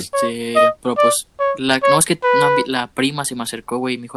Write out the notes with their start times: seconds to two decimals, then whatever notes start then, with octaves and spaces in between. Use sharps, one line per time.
0.14 C#5
0.55 D#5
0.98 D5
1.40 C#5
1.82 C#5
2.23 B4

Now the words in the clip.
Este, pero pues, la, no, es que la prima se me acercó, güey, me dijo,